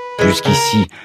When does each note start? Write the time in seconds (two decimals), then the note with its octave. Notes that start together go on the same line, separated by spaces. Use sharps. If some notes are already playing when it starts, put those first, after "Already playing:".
Already playing: B4
0.19 E3 G#3
0.45 C#3 A#4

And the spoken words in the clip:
jusqu'ici